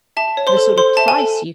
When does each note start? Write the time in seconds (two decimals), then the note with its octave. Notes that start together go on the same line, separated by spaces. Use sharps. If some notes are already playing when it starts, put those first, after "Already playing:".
0.17 E5 A5
0.37 C#5
0.47 C5 C6
0.57 A4
0.78 A4 C5 C6
0.97 E5 A5
1.08 G#5
1.18 A4